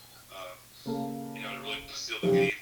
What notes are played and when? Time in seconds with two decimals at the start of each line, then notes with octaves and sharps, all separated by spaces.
0.85 C#3 A#3 A4
2.23 B1 F2 C#3 G4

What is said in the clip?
Uh, you know, to really seal the game.